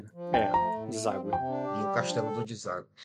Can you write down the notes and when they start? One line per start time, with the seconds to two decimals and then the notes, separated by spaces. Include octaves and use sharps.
0.13 F3
0.28 D4
0.34 G5
0.43 F3
0.54 A3 A#5
0.74 A2
0.88 A3
1.04 C4
1.18 F3
1.33 C3 G5
1.48 D4
1.64 G4
1.78 G3
1.93 F3
2.08 D4
2.23 A4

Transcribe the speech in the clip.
né? É, deságue. e o Castelo do Desago.